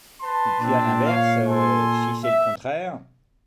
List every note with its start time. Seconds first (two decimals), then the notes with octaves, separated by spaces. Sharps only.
0.21 B4 A5 C6
0.60 A#2 C4 D4
1.06 C#5 F5
1.47 A4 G#5 C6
2.23 E5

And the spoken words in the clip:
Et puis à l'inverse, euh, si c'est le contraire,